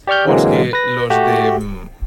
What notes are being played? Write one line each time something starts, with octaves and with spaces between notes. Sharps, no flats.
G4 D5 C#6 F6 G6
D3 E3 F#3 G#3 A#3 C4
B4 A#6
A3 F#4 G4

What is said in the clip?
porque los de mm,